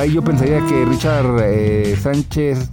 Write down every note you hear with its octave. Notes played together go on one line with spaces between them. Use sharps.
D#3 A#3
E4
B1 B2
G1